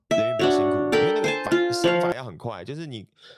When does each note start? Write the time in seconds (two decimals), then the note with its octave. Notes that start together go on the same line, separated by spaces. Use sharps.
0.11 E5
0.39 D4 F#4 C#5
0.92 A4 A#4 G5 B5
1.24 C5 G#5 A5
1.52 F4
1.84 F3 C#5 F5